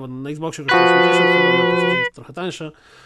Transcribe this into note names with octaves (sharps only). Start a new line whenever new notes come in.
F3 F#4 B4 F#6